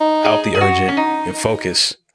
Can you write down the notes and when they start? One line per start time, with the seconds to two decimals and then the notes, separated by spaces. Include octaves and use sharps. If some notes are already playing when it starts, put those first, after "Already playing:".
Already playing: D#4
0.24 G#4
0.55 G#4
0.61 F#4
0.88 C#4
0.97 D#4